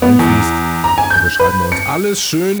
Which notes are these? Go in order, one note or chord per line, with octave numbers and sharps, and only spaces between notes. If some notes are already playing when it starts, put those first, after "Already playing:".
B3
E2
A#5
G#5
G6
B4
C#7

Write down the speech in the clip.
reinfließt. Und da schreiben wir uns alles schön